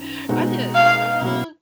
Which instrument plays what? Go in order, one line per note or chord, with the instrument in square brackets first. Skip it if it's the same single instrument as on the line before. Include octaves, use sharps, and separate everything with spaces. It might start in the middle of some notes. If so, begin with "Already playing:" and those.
Already playing: [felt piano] F#2 D#3
B2 G#3 C4 D#4 F#4
[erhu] F5
[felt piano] B2 F#3 A#3 C#4 F#4